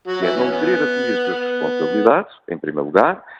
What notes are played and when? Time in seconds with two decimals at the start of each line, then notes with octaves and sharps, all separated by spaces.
0.07 F#3 F#4
0.22 E3 E4
0.36 C#4
0.51 B3
1.24 B3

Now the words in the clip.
que é não querer assumir as suas responsabilidades, em primeiro lugar,